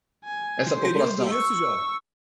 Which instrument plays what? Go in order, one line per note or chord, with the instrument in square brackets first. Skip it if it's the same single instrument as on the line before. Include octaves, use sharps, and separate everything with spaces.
[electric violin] G#5
C5
C#6 E6